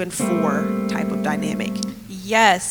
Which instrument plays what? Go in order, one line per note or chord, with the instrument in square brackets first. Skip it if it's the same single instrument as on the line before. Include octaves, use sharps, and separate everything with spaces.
[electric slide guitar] G3 A3 A#3 C4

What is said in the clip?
and for type of dynamic? Yes.